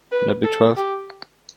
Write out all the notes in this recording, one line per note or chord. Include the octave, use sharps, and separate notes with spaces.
B4
A4
G4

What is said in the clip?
in der Big 12?